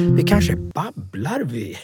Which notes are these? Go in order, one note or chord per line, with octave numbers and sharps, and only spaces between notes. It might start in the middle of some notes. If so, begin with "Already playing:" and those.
Already playing: F3
C3
E2